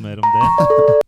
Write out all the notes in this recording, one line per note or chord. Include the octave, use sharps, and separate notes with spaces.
A#5
C#6
D5
A4
D5